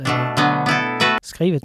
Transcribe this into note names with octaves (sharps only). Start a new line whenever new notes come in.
B2 A3 D4
D3 F#3 B3
B3 E4 A4
A3 F#4 B4 E5